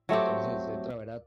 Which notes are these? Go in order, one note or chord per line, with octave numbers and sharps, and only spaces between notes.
F#3 A3 C4 G4